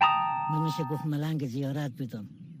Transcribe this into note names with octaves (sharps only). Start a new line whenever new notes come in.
G5 A5 A#5 D#6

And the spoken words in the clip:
من میشه گفت ملنگ زیارت بدم.